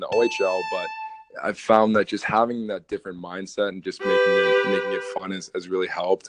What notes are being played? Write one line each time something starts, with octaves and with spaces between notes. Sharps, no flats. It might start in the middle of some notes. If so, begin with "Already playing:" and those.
A5
G4 B4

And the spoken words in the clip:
the OHL. But I've found that just having that different mindset and just making it making it fun has, has really helped.